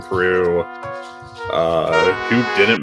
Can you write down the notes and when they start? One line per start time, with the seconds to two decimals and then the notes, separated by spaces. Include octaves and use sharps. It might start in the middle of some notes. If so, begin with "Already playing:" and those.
Already playing: B3 F4
0.28 B4
0.82 C#5
1.36 A#4
1.91 G#3 B3 F#4 A#4
2.45 G#4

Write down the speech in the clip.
through uh, who didn't